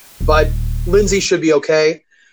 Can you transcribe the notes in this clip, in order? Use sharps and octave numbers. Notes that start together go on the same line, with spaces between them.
D#1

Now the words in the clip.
But Lindsay should be okay.